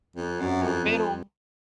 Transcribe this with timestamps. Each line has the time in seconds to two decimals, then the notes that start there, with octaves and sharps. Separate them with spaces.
0.16 F2
0.40 F#2
0.62 F2
0.84 F2